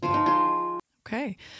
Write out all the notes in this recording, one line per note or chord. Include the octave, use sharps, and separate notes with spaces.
F3 F4
D#4
G#3 F4